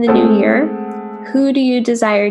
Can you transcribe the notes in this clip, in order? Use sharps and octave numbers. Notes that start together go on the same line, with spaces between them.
G#3 A3 C4 A4 F#5